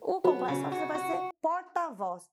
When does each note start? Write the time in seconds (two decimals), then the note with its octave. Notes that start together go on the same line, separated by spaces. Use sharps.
0.24 F#3 B3
0.48 C#3
0.72 F#4
0.95 F#4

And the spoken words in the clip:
O Compliance Officer vai ser porta-voz.